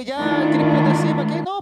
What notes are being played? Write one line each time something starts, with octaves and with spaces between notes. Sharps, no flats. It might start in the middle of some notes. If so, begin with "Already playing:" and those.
D#3 A3 D4 E4 F4